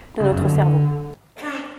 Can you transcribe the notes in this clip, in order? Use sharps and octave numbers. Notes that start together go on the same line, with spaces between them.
C#3
F#2
D3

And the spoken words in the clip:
de notre cerveau.